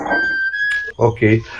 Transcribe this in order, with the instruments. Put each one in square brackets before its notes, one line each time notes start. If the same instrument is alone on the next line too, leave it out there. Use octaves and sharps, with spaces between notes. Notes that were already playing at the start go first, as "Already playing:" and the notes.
[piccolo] G6
G#6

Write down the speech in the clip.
Ok.